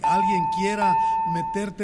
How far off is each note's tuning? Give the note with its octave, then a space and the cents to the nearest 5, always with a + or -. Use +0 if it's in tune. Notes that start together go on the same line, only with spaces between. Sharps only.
A5 +15
A5 +25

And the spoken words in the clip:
alguien quiera meterte